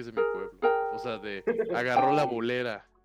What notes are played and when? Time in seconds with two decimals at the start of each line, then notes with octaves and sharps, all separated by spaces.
0.17 G#4 A#4
0.62 G#4 A#4 G5
1.96 D4 G5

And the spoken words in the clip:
es de mi pueblo. O sea, de agarró la bolera.